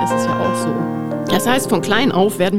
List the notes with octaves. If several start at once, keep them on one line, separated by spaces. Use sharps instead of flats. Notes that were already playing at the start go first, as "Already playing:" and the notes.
Already playing: A#2 G5 A#5
A#3 C5
A#2 C5
A#2 C5
A#3
D#3
D#3
D4
G#3 C5
C3
F3
C3